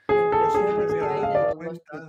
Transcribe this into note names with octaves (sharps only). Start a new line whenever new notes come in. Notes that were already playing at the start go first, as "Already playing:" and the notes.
G#4
A4
G#4
G#4
G#4
A4
F5
D5